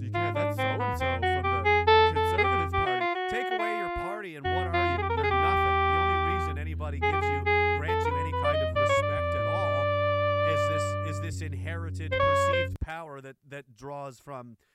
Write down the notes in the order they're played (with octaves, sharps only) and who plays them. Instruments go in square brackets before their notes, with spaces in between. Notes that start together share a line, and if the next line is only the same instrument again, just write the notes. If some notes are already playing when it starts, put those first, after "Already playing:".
Already playing: [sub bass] G#2
[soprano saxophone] F4
D4
C4
B3
[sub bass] E2
[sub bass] F2 [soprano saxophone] C4
[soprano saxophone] F#4
G4
G#4
A4
A4
G#4
G4
G4
F#4
F4
F#4
F#4
F4
[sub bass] F2 [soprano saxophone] F#4
[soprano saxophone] F4
G#4
G4
A#4
A4
G#4
[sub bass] E2 [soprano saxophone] G4
[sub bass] F2 [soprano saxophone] G#4
[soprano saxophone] G4
G#4
G#4
A4
A#4
B4
B4
D5
D#5
[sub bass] G2 [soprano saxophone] D5
[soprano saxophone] C#5
[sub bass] G2
[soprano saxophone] D5
[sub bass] F2
G#2
G2
F#2
[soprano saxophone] C5
C#5
C5